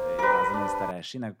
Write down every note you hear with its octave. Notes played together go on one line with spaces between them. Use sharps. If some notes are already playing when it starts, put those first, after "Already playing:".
Already playing: A#3 C5
G3 A#4 B4
D4